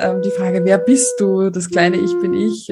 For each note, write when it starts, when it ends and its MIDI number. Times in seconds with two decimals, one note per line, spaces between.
0.02 1.34 71
1.71 2.53 65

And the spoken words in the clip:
Ähm, die Frage, wer bist du? Das kleine Ich bin ich.